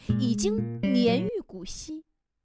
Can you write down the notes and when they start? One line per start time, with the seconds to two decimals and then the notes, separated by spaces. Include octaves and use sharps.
0.09 A#2 G#3
0.58 A#2
0.83 G3
1.07 A#2 F#3